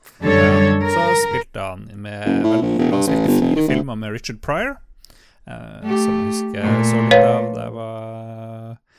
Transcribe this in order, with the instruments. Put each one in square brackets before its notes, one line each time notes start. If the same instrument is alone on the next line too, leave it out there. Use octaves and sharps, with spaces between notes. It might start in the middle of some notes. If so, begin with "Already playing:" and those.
[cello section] F#2 D3 G3 A4 C#5
A#4
[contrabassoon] F#1
A2
A#1
E1
G2
A1
G1
F1
D#3
D2
[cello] A3 G4
A#2 A3
[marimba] B4 C#5 F5